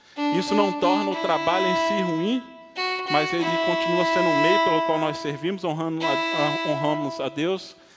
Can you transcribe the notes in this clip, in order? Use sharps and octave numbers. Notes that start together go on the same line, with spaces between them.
D4
D4
D4
E4
F#4
F#4
E4
E4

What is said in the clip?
Isso não torna o trabalho em si ruim, mas ele continua sendo um meio pelo qual nós servimos, honramos a Deus,